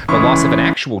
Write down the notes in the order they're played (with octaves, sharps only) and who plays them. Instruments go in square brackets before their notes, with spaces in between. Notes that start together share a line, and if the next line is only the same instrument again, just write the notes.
[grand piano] C#3 E3 G#3 C#6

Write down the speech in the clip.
The loss of an actual